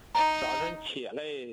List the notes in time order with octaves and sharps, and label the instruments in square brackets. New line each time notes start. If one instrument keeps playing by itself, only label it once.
[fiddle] D#4 [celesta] A#5